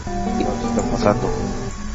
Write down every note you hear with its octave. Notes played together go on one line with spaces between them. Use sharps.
G3 F4
A#3 F#4
G3 G4
A#3 G4
B2 G#4
B2 A4
G3 G#4
G3 G4